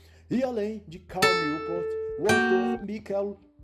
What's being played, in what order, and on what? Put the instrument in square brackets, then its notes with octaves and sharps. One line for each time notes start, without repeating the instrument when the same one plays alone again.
[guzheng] A4
[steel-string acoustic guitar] A#3 F#4 [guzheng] G5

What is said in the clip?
E além de Carl Newport, o autor Michael